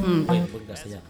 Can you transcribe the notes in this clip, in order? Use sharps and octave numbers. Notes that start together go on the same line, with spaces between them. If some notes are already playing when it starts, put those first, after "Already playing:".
Already playing: G3
F3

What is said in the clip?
Mm. Buen, buen castellano.